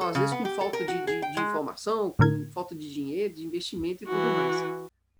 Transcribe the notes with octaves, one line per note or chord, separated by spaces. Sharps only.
A4
C#3
B3
G4
A4
A#4
F#4
G#4
G5
G#3
A2 D3 A#4 G#6
E3 F#4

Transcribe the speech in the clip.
às vezes com falta de, de, de, informação, com falta de dinheiro, de investimento e tudo mais.